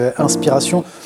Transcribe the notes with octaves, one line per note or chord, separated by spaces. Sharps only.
A2 F3 A#3 D4